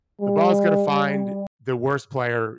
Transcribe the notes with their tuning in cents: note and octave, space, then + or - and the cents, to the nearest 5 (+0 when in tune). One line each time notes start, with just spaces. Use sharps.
G3 +40
G3 +15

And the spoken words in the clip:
the ball is going to find the worst player.